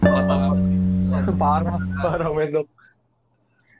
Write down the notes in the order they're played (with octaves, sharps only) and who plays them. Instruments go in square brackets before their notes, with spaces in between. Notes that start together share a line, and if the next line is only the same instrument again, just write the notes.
[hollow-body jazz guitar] F#2 D5